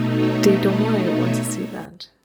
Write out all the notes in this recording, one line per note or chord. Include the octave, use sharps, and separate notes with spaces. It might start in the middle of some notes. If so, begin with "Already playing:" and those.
Already playing: B2 A3 D#4
C#5 E5
B4 D#5
C#5 E5